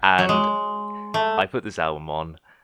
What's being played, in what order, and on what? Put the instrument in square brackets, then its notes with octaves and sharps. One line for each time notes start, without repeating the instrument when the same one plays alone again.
[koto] F#3
G#3
A3